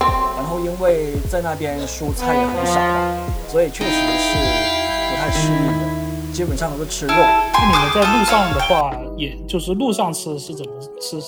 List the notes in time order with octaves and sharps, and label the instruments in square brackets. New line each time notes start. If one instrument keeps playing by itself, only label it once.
[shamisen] C4
[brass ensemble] B3
F3
[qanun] D#4 [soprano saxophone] E4 [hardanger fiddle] F5 G5
[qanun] D#3
[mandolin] E4 A4 F6
G4 G#5 C6
G#4 D6 F6 G6
F4 A4
C#5 F5 E6
G5